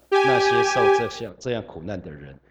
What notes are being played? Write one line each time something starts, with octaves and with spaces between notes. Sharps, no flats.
G4 G#5